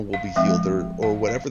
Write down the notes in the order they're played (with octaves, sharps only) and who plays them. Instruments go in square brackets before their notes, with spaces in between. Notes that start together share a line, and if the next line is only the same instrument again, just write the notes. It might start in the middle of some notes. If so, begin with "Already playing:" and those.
[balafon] F5
F3 G#3 C4 E5
F5
F5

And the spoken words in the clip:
will be healed or or whatever